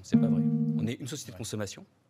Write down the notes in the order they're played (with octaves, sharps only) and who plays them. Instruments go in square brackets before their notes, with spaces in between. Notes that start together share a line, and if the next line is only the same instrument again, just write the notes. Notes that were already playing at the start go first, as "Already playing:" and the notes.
[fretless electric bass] D#3 A3 A#3